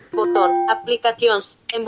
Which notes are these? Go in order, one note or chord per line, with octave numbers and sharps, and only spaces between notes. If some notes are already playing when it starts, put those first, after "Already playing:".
F4
F4
G5